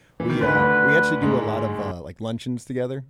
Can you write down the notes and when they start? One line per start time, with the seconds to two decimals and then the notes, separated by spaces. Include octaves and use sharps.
0.20 E3
0.30 D#3
0.41 D2 D3 B4
1.22 G#2 G#3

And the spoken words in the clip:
We uh, we actually do a lot of uh, like luncheons together.